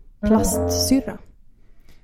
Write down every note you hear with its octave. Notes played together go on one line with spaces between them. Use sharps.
G#3
A3
G2
F#3
F2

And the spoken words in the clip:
plastsyrra.